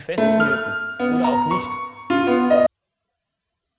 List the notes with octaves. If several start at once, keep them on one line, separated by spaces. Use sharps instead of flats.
A3
F6
B3
A#5
C#6
F4
B3
D#5